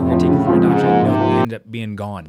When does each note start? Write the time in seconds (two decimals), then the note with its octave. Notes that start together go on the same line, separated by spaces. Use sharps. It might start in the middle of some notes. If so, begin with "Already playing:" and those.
Already playing: F2 A2
0.11 D3 F3
0.29 C#3
0.47 F3 G#3 C4 F4
0.65 G#2 C#3
0.84 F3 A#3
1.01 G#2 C3
1.20 F3 A#3